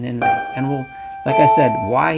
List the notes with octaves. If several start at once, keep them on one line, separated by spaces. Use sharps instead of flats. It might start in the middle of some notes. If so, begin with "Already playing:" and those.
G5
A4 E5 A5 D7